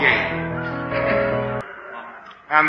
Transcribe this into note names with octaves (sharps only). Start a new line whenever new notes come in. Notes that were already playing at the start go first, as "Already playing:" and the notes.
Already playing: E1 E2 B4
E1 E5
E3
B2
C#4
B1 C#5
E5
G#3 C#5
B2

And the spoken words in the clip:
gave, and